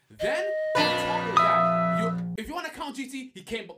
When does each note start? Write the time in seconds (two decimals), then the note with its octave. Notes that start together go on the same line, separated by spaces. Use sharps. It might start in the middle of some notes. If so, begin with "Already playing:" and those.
0.20 D#5
0.75 A#1 F2 D4 B4
1.37 F3 E5 D#6 E6